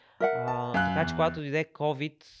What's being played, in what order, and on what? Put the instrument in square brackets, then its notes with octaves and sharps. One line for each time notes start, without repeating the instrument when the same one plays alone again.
[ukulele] A#4 E5 F#5
[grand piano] A5
F#2 F5 F#6
E2